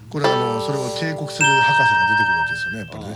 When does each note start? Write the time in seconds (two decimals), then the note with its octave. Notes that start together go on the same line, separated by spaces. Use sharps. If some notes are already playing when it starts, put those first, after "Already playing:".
0.24 G3 A4
1.41 A#5 G6 E7 G7